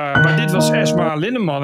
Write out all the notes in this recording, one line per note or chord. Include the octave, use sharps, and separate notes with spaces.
D#3 F#6
A#3 D#4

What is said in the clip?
maar dit was Esma Linneman.